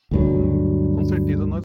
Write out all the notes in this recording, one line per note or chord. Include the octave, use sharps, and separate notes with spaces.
D2 G2 F#3